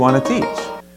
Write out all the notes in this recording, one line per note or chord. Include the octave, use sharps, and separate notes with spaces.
D#4 C#5
D#4 C#5
G#3 A#4
G3 A#4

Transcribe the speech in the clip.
want to teach.